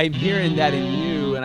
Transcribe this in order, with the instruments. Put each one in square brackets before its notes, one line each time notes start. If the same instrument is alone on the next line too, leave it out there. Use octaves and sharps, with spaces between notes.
[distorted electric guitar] D#3
[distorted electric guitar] E3 [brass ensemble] F#3
[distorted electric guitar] C3
C#3
C3
[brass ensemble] G3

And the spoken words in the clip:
I, I'm hearing that in you, and